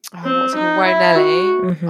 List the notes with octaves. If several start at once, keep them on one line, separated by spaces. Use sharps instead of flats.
C4
D#4
E4
F#4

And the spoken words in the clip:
Oh, what's it called? Whoa Nelly. Mhm.